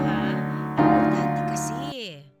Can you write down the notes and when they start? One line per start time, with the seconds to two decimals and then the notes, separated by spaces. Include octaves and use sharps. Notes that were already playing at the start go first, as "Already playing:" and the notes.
Already playing: D2 D3 F#3 C#4 D#4
0.77 D2 D3 F#3 D#4 F4